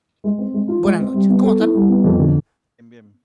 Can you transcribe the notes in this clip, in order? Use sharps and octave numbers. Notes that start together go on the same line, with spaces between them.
G#3
C4
G#3
F4
G#3
C4
G3
B3
A4
E4
G3
B3
F2
D3